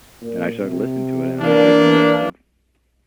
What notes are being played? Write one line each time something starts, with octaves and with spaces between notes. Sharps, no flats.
A#2
C3
E3 A#3 D4